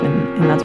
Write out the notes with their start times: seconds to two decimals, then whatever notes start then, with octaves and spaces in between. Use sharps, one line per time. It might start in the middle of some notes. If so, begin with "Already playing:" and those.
Already playing: C3 F3 A#3 C#4
0.41 C3 F3 A#3 C#4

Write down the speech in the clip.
and and that's